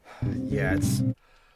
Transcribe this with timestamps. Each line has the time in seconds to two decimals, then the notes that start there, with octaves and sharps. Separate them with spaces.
0.22 G2 B2
0.36 C4
0.51 C#2 C#3
0.67 F#1 D4
0.82 A2 C3 F3 G3
0.99 A#2 C4